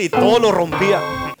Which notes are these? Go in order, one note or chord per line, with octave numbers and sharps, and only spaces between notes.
A#2 D3 B3 A4 B4 C5
F2 D3 D#3 D4 C5 C#6